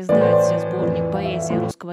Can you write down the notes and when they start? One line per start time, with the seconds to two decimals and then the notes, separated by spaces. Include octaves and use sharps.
0.09 A2 E3 D5
0.21 C5
0.33 D5
0.80 F2 E3
1.15 F5
1.25 E5
1.34 F5
1.50 A2 F3